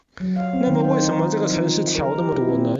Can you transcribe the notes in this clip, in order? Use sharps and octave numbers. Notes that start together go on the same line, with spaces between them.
F#3
F5
C4
D#3
C5
D#4
E3
F3
A#4
G4
E4
C4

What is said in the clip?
那么为什么这个城市桥那么多呢？